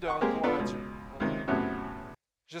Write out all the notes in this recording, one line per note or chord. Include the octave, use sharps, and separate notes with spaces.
F#5 C#6
G#3 A#3 C4 G4 G#4 A#4
B3 D4 F4 A4 B4
C#2 B2
C#2 C3 D#3
E2 A2 C3 F#3 B3 C#4